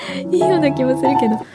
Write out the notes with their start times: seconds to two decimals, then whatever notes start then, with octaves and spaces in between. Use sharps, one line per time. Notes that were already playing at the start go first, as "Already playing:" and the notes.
0.08 F#2
0.25 E3
0.41 D3 E5 G#5
0.56 E2
0.72 E3
0.88 E3
1.04 B2 F#5 A5
1.15 F#5 A5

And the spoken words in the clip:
いような気もするけど。